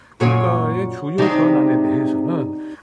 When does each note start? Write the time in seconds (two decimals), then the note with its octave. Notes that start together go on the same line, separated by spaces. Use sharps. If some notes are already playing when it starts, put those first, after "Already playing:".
0.20 F#2 A#2 F#4 G#4 C#5
1.18 C3 G#3 D4 D#4 G4